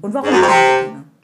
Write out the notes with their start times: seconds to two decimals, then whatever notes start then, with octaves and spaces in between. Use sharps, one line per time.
0.23 G#2
0.31 F#2
0.40 F2
0.48 C3